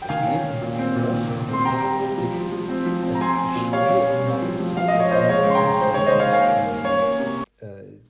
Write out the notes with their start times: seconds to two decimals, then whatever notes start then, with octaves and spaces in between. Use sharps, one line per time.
0.02 G5
0.09 D#3 F5 G#5
0.27 C#4
0.44 D#3
0.61 A#2
0.79 C4
0.96 A#2
1.13 D#3
1.30 D#3
1.48 C4
1.53 C6
1.65 C3 G5 A#5
1.82 G3
2.00 G3
2.18 F3
2.34 F3
2.52 F3
2.69 C4
2.86 F3
3.03 C4
3.15 A#5
3.21 C4 G#5 C6
3.38 C4
3.55 A#2
3.73 G3 C#5 F5
3.90 C#4
4.07 G3
4.25 C4
4.42 F3
4.60 F3
4.77 F3 F5
4.88 D#5
4.94 F3
5.00 C#5
5.11 A#2 C5 D#5
5.29 G#3 C#5 F5
5.46 C#3 C6
5.55 G5 A#5
5.63 C#3
5.81 G#3 C5
5.94 C#5
5.98 D#3
6.06 C5 D#5
6.15 D#3 C#5 F5
6.33 A#3 F5 G#5
6.50 A#3
6.67 A#3
6.85 C#4 C#5
7.02 A#3
7.20 C3